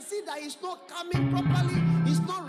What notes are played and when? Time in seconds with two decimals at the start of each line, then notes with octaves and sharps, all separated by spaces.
1.14 C3 C#4
1.45 C3 D#3
1.74 E3 G3